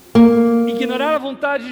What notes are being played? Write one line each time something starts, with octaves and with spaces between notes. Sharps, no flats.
A#3